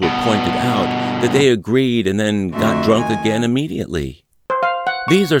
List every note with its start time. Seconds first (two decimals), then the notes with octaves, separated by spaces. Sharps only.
0.03 G2 B2
2.53 F2 D3 A3 F#4 E5 C6
2.96 D#3 G#5
4.50 C5
4.63 F5
4.87 F#5
5.08 C#6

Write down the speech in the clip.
were pointed out, that they agreed and then got drunk again immediately? These are